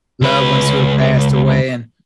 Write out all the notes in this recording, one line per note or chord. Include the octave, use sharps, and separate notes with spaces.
C#2 B4